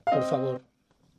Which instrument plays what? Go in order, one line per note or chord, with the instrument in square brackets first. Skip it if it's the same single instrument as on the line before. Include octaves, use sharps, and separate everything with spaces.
[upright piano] F5
C4 D#5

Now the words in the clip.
Por favor.